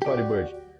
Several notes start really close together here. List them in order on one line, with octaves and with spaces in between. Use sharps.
G4 D5 F#4